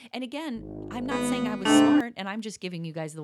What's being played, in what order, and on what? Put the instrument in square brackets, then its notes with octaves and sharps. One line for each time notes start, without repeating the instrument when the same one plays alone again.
[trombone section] G#1
[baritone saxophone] B3
[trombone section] G#2 C3 C4 [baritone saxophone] A3 [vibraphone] D4